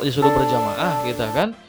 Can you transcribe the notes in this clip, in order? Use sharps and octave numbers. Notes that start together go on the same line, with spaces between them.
D4 A4